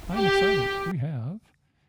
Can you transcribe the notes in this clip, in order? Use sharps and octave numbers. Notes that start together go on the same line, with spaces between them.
G4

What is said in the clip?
I'm excited. We have